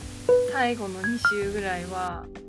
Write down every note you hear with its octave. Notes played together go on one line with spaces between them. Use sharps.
B4
G#6
F6